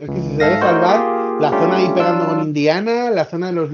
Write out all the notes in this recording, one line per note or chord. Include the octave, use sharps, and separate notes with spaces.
C#2
G#2 A4 E5 F5 A#6
A3 D#4 F#4 A#4 C5 C#5
A#3 F4 G4 G#4
G3 A3 C#4 D4 F4 G4
F#3 D4 F4 E6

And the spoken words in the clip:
Es que se debe salvar la zona ahí pegando con Indiana, la zona de los